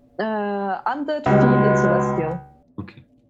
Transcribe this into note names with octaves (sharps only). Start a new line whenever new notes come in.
C#2 B2 G3 G#3